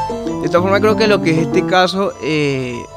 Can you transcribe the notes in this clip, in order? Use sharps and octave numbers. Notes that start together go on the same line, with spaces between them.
A#3
E3
F4
G#2
C4
G3
C#3
C#3
A#3
E3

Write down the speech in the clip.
De todas formas creo que lo que es este caso eh,